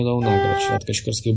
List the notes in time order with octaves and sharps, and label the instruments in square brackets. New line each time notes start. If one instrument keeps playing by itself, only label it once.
[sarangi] G4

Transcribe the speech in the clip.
udało nagrać Radka Sikorskiego.